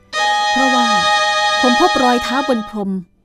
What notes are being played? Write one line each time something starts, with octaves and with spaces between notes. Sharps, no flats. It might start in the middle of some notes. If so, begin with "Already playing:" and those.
D#5 G#5